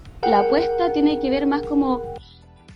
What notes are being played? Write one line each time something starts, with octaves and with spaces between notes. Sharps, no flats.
G#4 A#4 F#5 G5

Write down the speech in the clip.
la apuesta tiene que ver más como